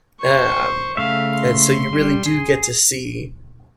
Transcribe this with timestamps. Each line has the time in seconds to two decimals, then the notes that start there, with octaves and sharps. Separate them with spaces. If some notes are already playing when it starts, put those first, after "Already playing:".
0.20 C5 C#6
0.97 C#3 A3 E5 F5
1.36 C6
1.93 G3
2.26 G#4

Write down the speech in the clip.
Um, and so you really do get to see